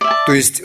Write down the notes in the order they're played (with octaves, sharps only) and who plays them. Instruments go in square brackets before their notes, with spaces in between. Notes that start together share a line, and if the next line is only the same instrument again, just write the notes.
[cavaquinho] D5
E5
G#5
A5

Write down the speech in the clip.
То есть